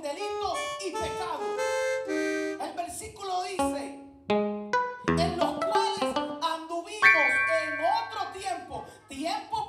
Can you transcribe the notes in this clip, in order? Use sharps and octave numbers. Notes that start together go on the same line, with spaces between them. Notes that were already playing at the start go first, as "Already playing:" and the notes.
G#4
D5 C#6
A4
G#4
A4 C5
D#4 G4
C#4
G#3
B4
E2
D4
E5
G4
C4
D4
C#6 G6 A6 B6 C#7 D7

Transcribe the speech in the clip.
delitos y pecados. El versículo dice, en los cuales anduvimos en otro tiempo, tiempo